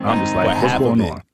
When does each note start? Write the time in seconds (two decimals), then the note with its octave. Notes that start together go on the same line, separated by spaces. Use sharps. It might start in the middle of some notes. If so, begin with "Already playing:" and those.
Already playing: D#3 G#3 C4
0.09 D#4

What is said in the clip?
I'm just like, what's going on?